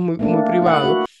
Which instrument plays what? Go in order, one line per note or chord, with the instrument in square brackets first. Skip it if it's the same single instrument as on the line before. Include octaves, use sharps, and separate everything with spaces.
[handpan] A3 A#3 D4
E4 F#5
F#4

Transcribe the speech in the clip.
muy, muy privado.